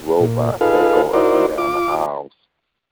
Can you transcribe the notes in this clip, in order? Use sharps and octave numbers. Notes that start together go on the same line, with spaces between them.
A#2
D#4 F4 G#4 A4 B4 F5
D#4 E4 F#4 A#4 C5 D5
F4 D6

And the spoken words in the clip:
robots that go up and down the aisles